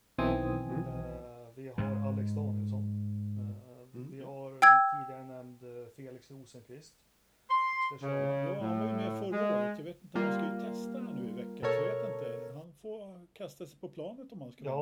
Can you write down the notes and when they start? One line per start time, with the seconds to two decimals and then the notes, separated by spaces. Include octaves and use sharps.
0.18 B1 D#3 E3 C4 G#5 D#6
1.78 G#2 G#3
4.62 G5 E6 G#6
7.50 C6
8.02 C#3
8.61 A2
9.32 G#3
10.15 G3 A#3 F4
11.62 B2 A4 A#4 C#5